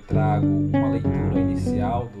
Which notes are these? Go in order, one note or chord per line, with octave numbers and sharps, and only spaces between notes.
G1 G2 D3
D4
C#4
G1 F#2 C#3
C#4
B3